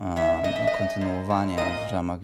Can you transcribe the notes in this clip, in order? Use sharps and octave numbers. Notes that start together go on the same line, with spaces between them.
E3 E5
F#2 D#5
E5
D#5
F#2
F#2
F#2
A#2 D#5